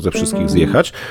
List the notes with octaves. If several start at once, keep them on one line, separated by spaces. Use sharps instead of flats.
A3
G3
D3